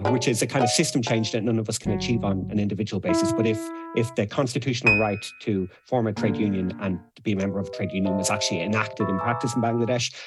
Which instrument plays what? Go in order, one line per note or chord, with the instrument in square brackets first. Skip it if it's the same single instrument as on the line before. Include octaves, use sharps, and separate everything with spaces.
[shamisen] F#3 G#3 D4
C#5 D#5 F#5
F3
[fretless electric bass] G1 F#3
[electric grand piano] E4
[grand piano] D#7
[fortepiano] A#2 D3
[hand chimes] G4 B4
D#5
G4 C5 D#5 E5 A5
B4 E5 B5 C#6 E6 A6
G#5 A#5 D6 E6